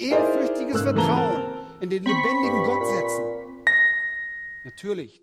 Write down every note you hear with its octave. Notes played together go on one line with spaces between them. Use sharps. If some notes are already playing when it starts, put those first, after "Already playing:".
D#4 E4 G#4 A#4 C5 D5
G#2 C#3 A#3 E6 F#6
C#3 E3 A#3 A5 A#5 G7
C4 A#4 A5
C4 B5 C#6 B6
G2
A#2
A#6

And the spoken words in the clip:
ehrfürchtiges Vertrauen in den lebendigen Gott setzen. Natürlich